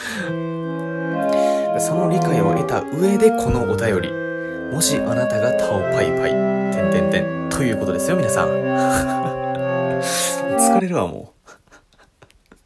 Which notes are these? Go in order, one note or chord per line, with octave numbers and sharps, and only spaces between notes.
E3 C5
C#4
G#3 F4
E2
G4
E3 F4
F4
G#4
C#4 G4
G#4
A#3 A#4
G2
E3 C5
F2
G#3 C#5
C#5
F2 C#5
C5
C3 E5
G3
E3 C#5
F2
G3
C3
C4 C#5
C3
F3 C#5
C#4
A#3 G4